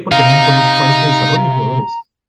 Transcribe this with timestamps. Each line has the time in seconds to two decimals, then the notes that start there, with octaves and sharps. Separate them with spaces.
0.12 C3 D#4 F5 A#5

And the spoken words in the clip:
Porque México no es un país que desarrolle jugadores.